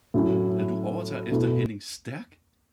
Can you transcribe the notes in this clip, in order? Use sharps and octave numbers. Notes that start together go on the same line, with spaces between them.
A2 F#3 C#4 E4
B2 A3 E4